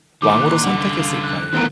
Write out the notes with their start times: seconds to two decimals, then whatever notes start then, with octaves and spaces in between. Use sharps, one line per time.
0.22 A#2 D#3 D6
0.41 F#6
0.62 C2 D3 F#5
0.78 F5
1.23 F#6
1.53 D#3 E3 A3 B3 A#4